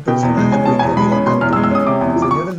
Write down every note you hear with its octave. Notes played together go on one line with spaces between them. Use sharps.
B2 G5
E2
G#3
C#4 G#5
B2 A5
G#5
E2
G#3 B5
C#4 B5
B2 C6
E2 F6
E6
G#3
E6
C#4 D#6
C3 D6
E2
F3
D6
C#6